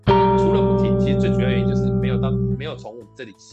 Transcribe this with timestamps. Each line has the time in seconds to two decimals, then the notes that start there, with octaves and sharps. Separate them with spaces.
0.08 B1 G3 G4 A#5